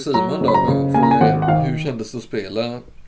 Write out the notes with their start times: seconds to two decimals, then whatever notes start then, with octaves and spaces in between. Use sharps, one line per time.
0.14 F#3 A#5
0.41 F#1
0.48 B5
0.54 A#5
0.68 C#3
0.94 A#3 G#5
1.03 A#5
1.11 G#5
1.21 G#1 F#5
1.42 F#5
1.48 D#3 F5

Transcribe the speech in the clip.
Simon då, om jag får fråga er. Hur kändes det att spela